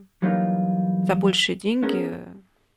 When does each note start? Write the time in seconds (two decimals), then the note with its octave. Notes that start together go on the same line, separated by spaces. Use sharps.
0.22 E3 F#3 G3 A#3 D#4 F4
1.83 B3 C#4 G#4 A#4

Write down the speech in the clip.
за большие деньги